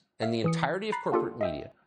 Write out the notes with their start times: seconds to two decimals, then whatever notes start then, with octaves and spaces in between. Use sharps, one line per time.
0.22 E5 F5
0.44 E3 D#6 C#7
0.92 A#5 B5 F#6 A6 B6 C7
1.12 A#3 D4 F4 G4 A4
1.41 D#5 E5 G5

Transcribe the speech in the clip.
and the entirety of corporate media